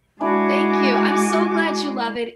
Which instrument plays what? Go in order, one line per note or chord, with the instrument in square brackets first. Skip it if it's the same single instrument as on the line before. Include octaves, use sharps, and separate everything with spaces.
[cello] G#3 [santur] D4 E4 [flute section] F#4 G#5 D6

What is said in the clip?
Thank you. I'm so glad you love it.